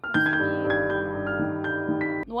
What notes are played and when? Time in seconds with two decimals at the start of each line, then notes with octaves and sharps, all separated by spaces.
0.04 F6
0.14 D#3 G6
0.26 G#6
0.33 G6
0.39 G2
0.65 G2
0.70 G#6
0.90 G3 G6
1.14 G2
1.27 F6
1.39 D#3
1.64 G2 G6
1.88 D#3
2.01 B6